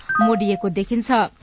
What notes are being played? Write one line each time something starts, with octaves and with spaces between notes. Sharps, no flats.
G6
D#6
F5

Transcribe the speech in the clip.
मोडिएको देखिन्छ।